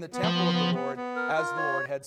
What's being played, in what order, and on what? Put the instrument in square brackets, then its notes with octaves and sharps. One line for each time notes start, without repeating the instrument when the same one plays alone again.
[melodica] B3
[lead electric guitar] F3
[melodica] B3
B3
B3
B3
A#4
F4
C#5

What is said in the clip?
the temple of the Lord, as the Lord had